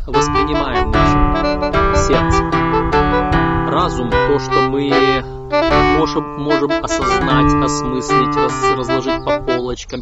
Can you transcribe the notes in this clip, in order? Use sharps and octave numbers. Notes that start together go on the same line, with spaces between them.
D3 A4
G4
E4
F#4
D3 F#3 E4
E4
D4
D4
E3 G3 E4
D4
C3 E3 E4
G4
C3 E3 G4
A4
D3 F#3 A4
B4
C3 E3
C3 B4
G4
B3 E4 G4
D4
E4
D3 A3 D4 F#4
E4
E4
E4
G3
F#3 G4
E3
D3
D3 G4
A4
C3
G4
E4
E4
D4
E4